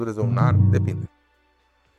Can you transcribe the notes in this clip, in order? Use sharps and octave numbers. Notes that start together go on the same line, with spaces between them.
A#2
B2
D#3
G2
F#3